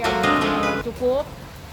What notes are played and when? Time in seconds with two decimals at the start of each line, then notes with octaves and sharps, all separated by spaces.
0.04 F3 F#3 A3 A#3 F#4
0.23 G#3 C4 D4 D#5 F5
0.41 C#3 F3 G#3 A3
0.63 B4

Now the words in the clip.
yang uh, cukup,